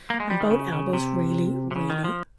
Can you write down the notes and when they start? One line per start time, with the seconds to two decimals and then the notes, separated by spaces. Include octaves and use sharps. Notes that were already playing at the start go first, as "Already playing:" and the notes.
0.10 A#3
0.20 G#3
0.30 G3
0.40 D#3
0.51 C#3
0.73 C#3
0.93 C3
1.71 C3
1.76 C#3
1.90 D#3
2.04 F3